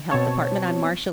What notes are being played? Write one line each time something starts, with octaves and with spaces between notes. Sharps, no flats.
B2 C4 C#5 A5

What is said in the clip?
Health Department. I'm marsha